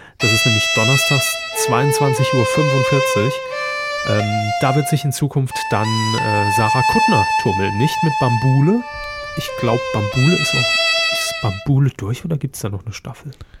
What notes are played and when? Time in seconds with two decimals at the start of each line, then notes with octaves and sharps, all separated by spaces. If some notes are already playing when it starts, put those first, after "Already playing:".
0.21 E5
1.54 A4
2.19 C5
3.52 D5
4.19 F5
5.52 A5
5.84 B5
6.18 A5
7.50 A5
8.83 D5
9.48 C5
10.15 E5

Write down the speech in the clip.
Das ist nämlich donnerstags 22.45 Uhr. Ähm, da wird sich in Zukunft dann äh, Sarah Kuttner tummeln, nicht mit Bambule. Ich glaube, Bambule ist auch. Ist Bambule durch oder gibt es da noch eine Staffel?